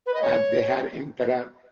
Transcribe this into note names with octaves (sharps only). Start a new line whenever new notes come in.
B4
D#5
C#5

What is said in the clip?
a dejar entrar